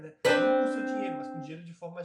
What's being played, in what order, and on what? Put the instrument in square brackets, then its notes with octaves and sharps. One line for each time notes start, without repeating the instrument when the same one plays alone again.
[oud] C4 D4 B4